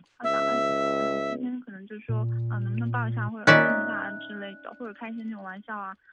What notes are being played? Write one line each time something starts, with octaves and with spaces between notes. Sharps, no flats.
C#2 E5
A#2
A#2 D#3 C#4 D#4 D5 E5 F#6